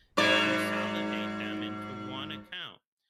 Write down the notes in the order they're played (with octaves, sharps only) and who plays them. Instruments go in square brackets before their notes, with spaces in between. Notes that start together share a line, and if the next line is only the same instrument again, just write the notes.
[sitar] G#2 F#3 D5